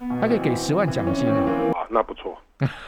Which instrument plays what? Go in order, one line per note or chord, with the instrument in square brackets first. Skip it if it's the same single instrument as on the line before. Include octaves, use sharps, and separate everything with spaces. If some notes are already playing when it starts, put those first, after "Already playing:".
Already playing: [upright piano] B3
B2
E3 C4
E3
E3
E3
E3 C#4
E3 C4
E3 A#3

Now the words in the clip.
还可以给十万奖金呢！哇，那不错，